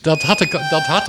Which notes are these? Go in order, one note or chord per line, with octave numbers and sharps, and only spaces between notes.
D#7
G5